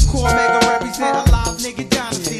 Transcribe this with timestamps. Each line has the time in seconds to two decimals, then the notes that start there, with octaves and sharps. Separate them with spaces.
0.25 A#4 F5 F#5
1.01 A#3 C#4